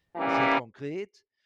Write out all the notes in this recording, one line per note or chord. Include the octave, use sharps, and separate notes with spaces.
E3 G3 A#3 C#4